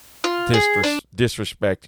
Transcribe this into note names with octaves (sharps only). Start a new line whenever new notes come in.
F4
G#4
D4